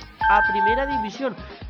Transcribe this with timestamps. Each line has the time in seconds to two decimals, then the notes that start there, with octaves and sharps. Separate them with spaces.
0.21 A5 G6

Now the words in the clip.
a primera división.